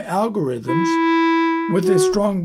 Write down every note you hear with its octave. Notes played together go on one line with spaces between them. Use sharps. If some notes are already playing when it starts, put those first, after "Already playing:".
E4
F#4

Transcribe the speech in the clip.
algorithms with a strong